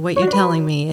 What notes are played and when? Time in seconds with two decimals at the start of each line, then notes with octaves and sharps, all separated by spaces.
0.16 C#5
0.22 F#4
0.27 D4
0.33 B4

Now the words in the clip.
what you're telling me